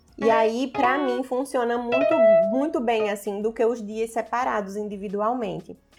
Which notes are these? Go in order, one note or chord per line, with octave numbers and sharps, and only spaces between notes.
C#4
D#4
G#4
F#4
E5
D#5
E5
D#5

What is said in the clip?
E aí, para mim, funciona muito, muito bem assim do que os dias separados individualmente.